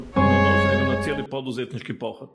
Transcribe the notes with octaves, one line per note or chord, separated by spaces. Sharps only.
F#2 G3 G#3 C4 C5 C#5 G#5 C#6